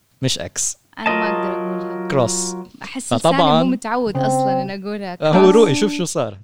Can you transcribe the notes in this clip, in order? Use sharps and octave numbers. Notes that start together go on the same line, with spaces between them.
F#3 F4 A#4 D#5 A5
C#3 C4
D4 G5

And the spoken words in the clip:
مش إكس أنا ما أقدر أقولها. cross أحس لساني مو متعود أصلا ان أقولها. آه، هو. رؤي شوف شو صار.